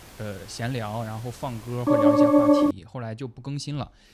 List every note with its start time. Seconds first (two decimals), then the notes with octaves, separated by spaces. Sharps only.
1.87 D4 C#5